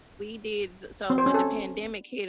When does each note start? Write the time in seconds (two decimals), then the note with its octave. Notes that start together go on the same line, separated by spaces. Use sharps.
1.10 C4
1.18 C5
1.26 C#4
1.34 A4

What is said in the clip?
we did so when the pandemic hit.